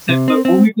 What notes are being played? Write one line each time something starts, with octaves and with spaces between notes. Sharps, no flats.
C3
C4
C4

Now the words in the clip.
servidor público